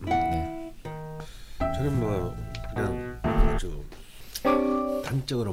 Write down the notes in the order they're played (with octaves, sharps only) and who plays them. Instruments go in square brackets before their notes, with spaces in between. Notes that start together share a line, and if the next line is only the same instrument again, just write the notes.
[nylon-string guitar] E4 F#5
D#3
[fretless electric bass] D1 E2 C#4 [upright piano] E5 G5
[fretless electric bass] A1 A#2 E3
[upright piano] B2
[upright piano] D#1 A2 [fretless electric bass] D2 A#3
[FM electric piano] C4 D4 G4 C#5 D5 D6